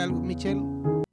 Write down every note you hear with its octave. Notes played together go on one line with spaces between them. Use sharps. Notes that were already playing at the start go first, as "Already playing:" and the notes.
Already playing: C#3
E2
C#3
D#3 G#4